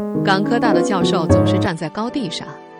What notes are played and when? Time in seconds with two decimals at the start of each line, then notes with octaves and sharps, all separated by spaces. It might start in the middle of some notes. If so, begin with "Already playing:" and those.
Already playing: G#3
0.15 D#3
0.44 C#4
0.64 D#4
0.72 B3 F4
1.00 F3 F#4
1.29 G#2 C#5
1.46 C#5